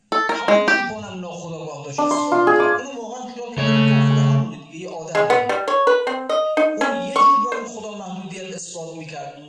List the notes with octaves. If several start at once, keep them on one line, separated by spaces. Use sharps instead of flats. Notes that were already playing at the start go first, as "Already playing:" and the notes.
A4
A#4
G#3
G4
D4
C6
F4
G#4
D6
C#3 A3 C#5
G#3
B3
G3
C#5
B4
C4
D#5
D#4
C#4
C#6
C5